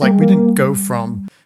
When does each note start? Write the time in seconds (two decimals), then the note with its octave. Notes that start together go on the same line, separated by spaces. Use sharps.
0.02 G3 A#3
0.11 G#3
0.21 A#3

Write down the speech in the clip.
like we didn't go from